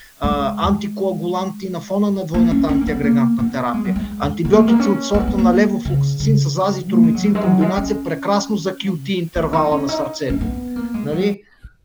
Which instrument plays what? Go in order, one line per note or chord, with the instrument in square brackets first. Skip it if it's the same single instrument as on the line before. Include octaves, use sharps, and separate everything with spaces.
[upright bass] G#3
A#3
C#4
C#4
A#3
B3
A#3
B3
G#3
F#3
G#3
B3
A#3
G#3
A#3
C#4
B3
G#3
A#3
C#3
C#3
A#3
G#3
F#3
E3
G#3
F#3
G#3
C#4
B3
D#4
C#4
D#4
C#4
B3
A#3
G#3
F#3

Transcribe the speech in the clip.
а, антикоагуланти на фона на двойната антиагрегантна терапия, антибиотици от сорта на левофлоксацин с азитромицин, комбинация прекрасно за QT интервала на сърцето. Нали?